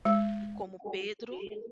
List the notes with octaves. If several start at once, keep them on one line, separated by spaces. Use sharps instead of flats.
G#3